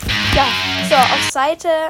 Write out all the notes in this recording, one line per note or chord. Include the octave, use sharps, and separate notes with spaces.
G#2
F#2
F#2
G#2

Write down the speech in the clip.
Ja, so, auf Seite